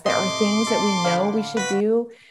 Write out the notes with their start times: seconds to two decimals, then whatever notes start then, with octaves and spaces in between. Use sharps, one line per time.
0.06 A2 C3 D#5 C6 D6
0.67 A4
1.04 D3 F5 B5
1.57 F#4 B4 B6